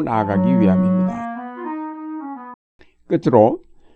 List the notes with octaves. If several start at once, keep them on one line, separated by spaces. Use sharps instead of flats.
F3
F#3
A#3
B3
F4
D#4
D#4
C#4
B3